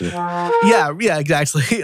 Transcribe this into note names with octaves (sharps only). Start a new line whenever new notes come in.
F3
A#4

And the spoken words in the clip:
yeah. yeah, yeah, exactly.